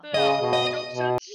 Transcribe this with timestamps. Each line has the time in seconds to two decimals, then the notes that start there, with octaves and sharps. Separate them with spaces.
0.14 C#3 D#5
0.40 B2
0.53 D#5
0.91 B2